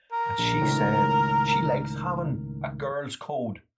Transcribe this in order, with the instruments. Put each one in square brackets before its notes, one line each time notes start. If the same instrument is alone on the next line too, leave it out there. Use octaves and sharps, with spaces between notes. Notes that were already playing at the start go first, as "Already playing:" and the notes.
[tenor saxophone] A#4
[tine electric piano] A#1
C#2 A2 D#3